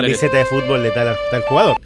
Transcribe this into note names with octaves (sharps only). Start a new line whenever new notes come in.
C5
D5
A5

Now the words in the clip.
camiseta de fútbol de tal, tal jugador.